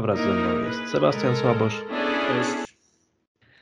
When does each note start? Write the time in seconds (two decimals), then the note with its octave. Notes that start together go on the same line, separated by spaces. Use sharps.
0.12 A#3 D#4 E4 A#4
0.61 G#4 B4
1.07 G#3 A4 A#4
1.88 B3 C#4 D4 E4 G#4 A4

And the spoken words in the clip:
wraz ze mną jest Sebastian Słabosz. Cześć.